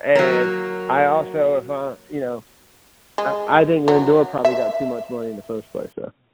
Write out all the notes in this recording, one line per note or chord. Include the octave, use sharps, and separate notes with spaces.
F#3 A#3
G#3
F#3
E5